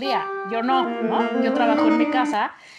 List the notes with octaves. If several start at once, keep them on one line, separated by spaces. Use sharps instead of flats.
G4
F4
A#3
A3
A#3
C4
D4
D#4
D#4
D4